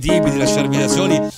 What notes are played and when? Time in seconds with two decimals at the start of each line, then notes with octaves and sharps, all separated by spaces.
0.09 G#3 D#4
0.25 C#3
0.41 G#3 D#4
0.58 C#3
0.74 G#3 D#4
0.90 C#3
1.06 G#3 D#4